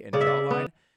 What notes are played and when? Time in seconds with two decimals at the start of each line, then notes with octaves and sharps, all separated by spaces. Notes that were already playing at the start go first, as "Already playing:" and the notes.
0.13 C#3 D5
0.21 E5
0.27 D5
0.51 B3